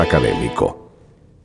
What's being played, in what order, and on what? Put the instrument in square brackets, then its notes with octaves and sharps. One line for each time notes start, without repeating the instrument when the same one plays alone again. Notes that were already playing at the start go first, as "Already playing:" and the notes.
Already playing: [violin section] B3 E4 A4